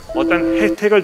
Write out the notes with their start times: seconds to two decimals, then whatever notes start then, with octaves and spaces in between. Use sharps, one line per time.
0.09 E5
0.15 E4
0.28 C5
0.40 E4
0.47 C5